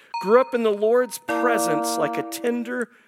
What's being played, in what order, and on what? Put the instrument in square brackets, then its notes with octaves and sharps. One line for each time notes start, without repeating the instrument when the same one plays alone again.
[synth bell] A#5
[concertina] A#3 [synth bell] E4 D5